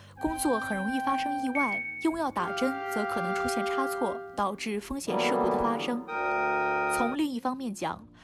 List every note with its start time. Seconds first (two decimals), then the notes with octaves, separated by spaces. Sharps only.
0.19 C4 G5
1.55 C#7
2.37 G4 F5
5.08 D3 E3 F#3 G3 A#3 B3
6.08 D2 A#4 G5 D#6